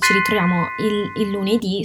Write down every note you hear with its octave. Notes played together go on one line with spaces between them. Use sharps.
C6 F#6 A6 B6 C7 D#7